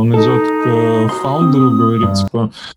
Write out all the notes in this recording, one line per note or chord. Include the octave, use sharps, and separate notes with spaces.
D#4 A4
F#4 A#5 C6 D#6
C4
G2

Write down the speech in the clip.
Он идет к фаундеру, говорит, типа,